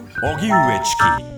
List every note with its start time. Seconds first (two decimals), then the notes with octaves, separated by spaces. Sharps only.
0.15 F#6 G6
0.49 E5 G5 A#5 E6 A6 A#6
0.82 A#5
0.99 A#5 D6 E6 F6 G6 A6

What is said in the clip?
おぎゅうえちき